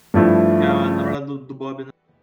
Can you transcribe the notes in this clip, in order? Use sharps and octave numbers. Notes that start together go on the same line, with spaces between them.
G2 F3 A3 E4